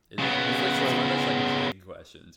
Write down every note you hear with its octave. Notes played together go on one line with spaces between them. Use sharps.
C#3 B3